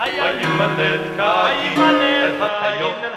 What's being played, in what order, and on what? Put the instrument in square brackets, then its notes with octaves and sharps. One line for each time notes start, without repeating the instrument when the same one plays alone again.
[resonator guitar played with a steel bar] F#4
A2 D#3 F#3
[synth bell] D4 C5 [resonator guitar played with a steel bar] F4 A4 D#5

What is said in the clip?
וימלט קין אל החיות,